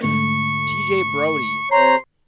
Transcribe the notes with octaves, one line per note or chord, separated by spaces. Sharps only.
G#2 D3 A3 C#6
C3 C5 C#5 A#5 C6